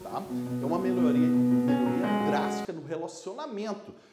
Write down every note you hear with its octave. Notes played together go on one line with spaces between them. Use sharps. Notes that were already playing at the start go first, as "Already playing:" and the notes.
Already playing: F#3
F#3
B2
B2
F#3
B2
B2
B2
B2
B2
C#4
F#3
G#3
F#4
F#4